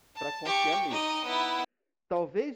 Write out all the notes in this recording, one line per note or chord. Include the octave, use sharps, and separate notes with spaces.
A5
G4 C#6
D#4 D#5
B3 E4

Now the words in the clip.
para confiar nele. Talvez